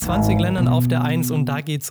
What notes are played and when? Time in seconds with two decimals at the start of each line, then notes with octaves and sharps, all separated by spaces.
0.02 G#1 D2
0.58 B2